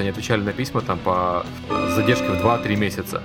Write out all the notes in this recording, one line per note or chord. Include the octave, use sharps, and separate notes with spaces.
C4 D4 D#4 F4 G#4 C5 D6 D#6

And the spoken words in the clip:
Они отвечали на письма там по э, задержке в 2-3 месяца.